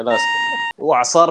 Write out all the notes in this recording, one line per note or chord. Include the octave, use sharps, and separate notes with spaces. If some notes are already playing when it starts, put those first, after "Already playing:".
A#5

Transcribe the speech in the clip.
ألاسكا. واعصار